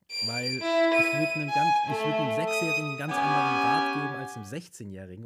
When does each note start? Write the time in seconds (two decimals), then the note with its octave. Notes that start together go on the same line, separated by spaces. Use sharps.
0.12 D7
0.62 E4
0.93 D#7
1.49 G#5
1.87 A3
2.49 D#6
3.09 B3 C#4 G4 C#5 G#5